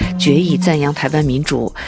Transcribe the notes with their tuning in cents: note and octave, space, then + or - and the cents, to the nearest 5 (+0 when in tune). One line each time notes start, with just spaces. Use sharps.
F#3 -35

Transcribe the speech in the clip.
决议，赞扬台湾民主。